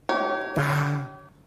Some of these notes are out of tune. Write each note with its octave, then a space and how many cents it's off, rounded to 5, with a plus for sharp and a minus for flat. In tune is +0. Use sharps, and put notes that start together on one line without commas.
G4 -35 C#5 +0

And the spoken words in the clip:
Ta